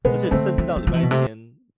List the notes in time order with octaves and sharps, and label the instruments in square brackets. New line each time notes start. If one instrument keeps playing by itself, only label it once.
[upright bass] B2 [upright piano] G#3 B3
[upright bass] D3 [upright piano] A3 C4
[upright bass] E3
F3
F3
E3
B2
[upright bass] C3 [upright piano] A3